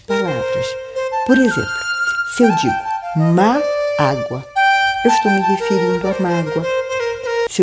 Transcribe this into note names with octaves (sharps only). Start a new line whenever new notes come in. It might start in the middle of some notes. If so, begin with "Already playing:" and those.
A#4
C5
C5
A5
G6
G6
F6
G5
A5
G5
A5
F5
D#5
C5
D5
G5
A5
G5
A5
A#4
D5
C5
C5
A#4
C5
C5
A#4
C5
A#4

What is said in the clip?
palavras. Por exemplo, se eu digo má água, eu estou me referindo à mágoa. Se